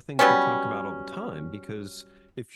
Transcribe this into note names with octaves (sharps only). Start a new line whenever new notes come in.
F#3 G3 B3 C#4